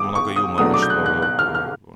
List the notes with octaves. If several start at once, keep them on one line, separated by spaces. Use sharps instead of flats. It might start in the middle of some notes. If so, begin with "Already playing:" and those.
Already playing: D6 D#6
C#6
D#6
C2 B2 F#3 A3 D4 D#6
D6
G6
F#6
F#6
F#6
F6
F6